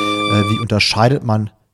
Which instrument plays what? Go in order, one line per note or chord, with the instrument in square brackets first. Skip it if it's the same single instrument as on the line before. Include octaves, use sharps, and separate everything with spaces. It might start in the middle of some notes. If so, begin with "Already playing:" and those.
Already playing: [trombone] G#2 [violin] D6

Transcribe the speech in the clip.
äh, wie unterscheidet man